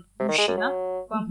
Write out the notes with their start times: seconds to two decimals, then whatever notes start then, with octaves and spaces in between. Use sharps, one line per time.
0.20 C3
0.29 D#3
0.38 G#3
0.48 F#2
0.57 F#3